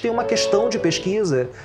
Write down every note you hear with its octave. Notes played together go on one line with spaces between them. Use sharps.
C#3 F#3 A3 C#4 A4 C#5
G2 D3 A3 C#4 G4 B4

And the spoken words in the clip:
tem uma questão de pesquisa,